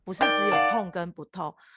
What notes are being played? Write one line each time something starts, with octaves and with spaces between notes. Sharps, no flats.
D#3 D5 G5
F5 F#5 A5